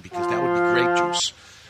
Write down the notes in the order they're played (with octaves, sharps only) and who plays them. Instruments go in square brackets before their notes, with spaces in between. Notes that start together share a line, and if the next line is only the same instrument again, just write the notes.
[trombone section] F3 F4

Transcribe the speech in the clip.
because that would be grape juice.